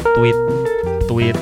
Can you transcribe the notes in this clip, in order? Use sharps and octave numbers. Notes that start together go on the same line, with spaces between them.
A#4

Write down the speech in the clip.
tweet tweet